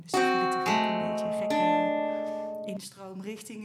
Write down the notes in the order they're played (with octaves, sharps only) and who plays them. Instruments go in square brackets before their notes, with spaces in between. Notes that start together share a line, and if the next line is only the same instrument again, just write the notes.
[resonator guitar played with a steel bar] C4 F#4
[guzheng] G#3 A3
[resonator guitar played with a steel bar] D4